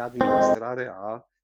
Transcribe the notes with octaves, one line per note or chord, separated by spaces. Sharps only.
F2 C3 D#3 G#3 C4